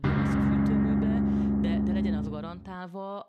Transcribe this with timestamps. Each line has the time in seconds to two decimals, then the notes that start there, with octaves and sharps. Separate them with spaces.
0.03 C#2 F#2 B2